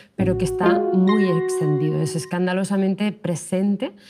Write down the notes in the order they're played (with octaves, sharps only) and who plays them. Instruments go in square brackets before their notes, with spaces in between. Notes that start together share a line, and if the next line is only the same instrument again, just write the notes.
[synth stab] A1 [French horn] F#4
[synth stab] G#3 F4
C6 A#6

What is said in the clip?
pero que está muy extendido, es escandalosamente presente